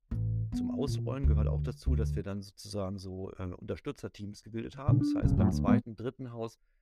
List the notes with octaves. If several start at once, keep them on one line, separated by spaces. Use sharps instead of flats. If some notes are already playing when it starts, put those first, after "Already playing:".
A1
B3
A#2
D2
D2
A#2 C#3 D4
D4
D1 B1 C#3
F#2 A2
D2
A2 G#3 A#3 B3